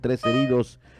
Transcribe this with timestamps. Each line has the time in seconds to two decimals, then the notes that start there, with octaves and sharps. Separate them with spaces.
0.24 D#5